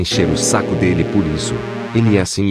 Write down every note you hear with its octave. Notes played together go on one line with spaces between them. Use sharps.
A#2 D#3 G3 G#3 B3 C#4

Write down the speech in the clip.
encher o saco dele por isso. Ele é assim